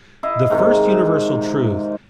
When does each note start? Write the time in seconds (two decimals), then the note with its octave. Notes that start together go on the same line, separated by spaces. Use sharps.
0.23 E4 D#5 F5
0.50 G#2 C3 D#3 D#4